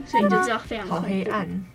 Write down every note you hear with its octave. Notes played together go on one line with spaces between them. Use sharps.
A#5
D5
F#4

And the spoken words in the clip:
所以你就知道非常，嗯，好黑暗。